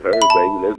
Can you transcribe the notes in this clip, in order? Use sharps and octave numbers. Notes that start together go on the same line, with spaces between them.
E5
B5
A5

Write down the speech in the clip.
heard, baby. Let's